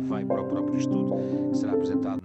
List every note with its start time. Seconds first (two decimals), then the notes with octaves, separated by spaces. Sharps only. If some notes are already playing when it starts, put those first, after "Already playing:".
Already playing: C3
0.10 G3
0.30 C5
0.50 D4
0.71 C3
0.91 G3
1.11 C5
1.32 D4
1.52 C4
1.72 A4
1.93 C4